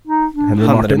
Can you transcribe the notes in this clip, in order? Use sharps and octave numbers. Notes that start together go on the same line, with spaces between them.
D#4
D4
D4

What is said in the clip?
Henry, Henry Martin.